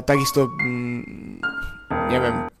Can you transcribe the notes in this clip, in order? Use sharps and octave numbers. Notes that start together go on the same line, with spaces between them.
C#6
C7
F6
E1